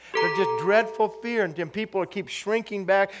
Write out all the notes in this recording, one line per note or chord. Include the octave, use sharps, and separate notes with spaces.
G4 A4 A#5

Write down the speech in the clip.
They're just dreadful fear, and then people keep shrinking back.